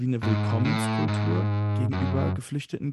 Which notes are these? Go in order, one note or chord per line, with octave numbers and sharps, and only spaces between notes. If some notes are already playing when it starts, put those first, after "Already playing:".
G#2
A2
G#2
F#2